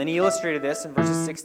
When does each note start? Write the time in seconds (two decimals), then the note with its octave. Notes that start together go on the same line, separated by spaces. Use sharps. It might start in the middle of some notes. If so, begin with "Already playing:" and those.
0.22 E5
0.98 E3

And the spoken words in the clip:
then he illustrated this in verses 6